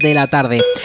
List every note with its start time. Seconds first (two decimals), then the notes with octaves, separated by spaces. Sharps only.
0.01 D#7
0.59 B4